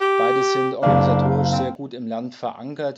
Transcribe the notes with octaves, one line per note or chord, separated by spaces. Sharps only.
G4
F#1 D4 F5
C4